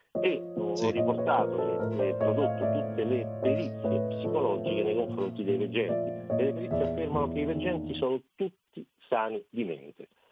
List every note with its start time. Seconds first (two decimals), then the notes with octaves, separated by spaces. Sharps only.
0.15 F3 C#5 D#5
0.57 F3
0.97 A#2 C#5 D#5
1.17 B4 C#5
1.38 F3 A#4 C5
1.58 A4 B4
1.79 A2 A#4 C5
1.99 C5 D5
2.20 A2 C#5 D#5
2.40 D#5 F5
2.61 A2 D5 E5
3.01 A2
3.43 A2 C#5 D#5
3.84 A2 B4 C#5
4.25 F3 A4 B4
4.66 F3 A#4 C5
5.07 A#2
5.48 A#2
5.89 F3 D5 E5
6.30 A#2 C#5 D#5
6.71 E2 D5 E5
7.12 E2
7.53 D#3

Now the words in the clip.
E ho sì. riportato e, e prodotto tutte le perizie psicologiche nei confronti dei veggenti e le perizie affermano che i veggenti sono tutti sani di mente.